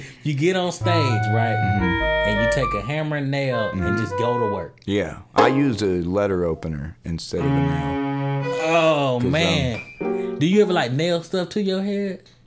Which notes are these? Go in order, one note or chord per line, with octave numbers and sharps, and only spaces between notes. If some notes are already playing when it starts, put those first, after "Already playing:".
A2 E4
F#5
C2 E4 A#4
G#1 D#5
D5
D6
C5
F4
B4
D#3 G#4 C5
C#3
B4
D7 D#7
F#3 A#3 G4
G#3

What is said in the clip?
you get on stage, right? Mm-hmm. And you take a hammer and nail and just go to work. Yeah, I use a letter opener instead of a nail. Oh um, man. Do you ever like nail stuff to your head?